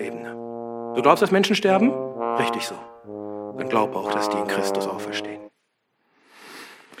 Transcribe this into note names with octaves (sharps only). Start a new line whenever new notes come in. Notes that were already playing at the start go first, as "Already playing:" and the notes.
Already playing: A#2
C3
A#2
G#2
C3
G#2
G2
G#2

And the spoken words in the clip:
Ebene. Du glaubst, dass Menschen sterben? Richtig so. Dann glaub auch, dass die in Christus auferstehen.